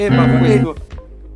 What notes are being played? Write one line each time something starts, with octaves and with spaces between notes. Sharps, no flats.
C3 A#3 B3